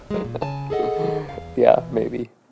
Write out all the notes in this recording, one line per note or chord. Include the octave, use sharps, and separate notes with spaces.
F#3 G#3
A#2
C#3 G#5 A5
G#4 A4 D#5 F#5
E2 F5
E3